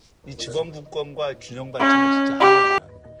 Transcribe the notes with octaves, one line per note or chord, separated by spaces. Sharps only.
C#4
G4